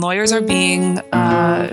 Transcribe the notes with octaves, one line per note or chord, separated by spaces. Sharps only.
A3
C#4
A#2
F3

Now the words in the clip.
lawyers are being uh,